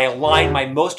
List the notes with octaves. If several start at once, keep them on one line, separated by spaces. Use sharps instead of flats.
E2 B2 D3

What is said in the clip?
align my most